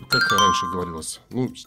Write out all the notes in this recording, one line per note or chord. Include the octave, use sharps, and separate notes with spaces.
F6
G6
D6
C6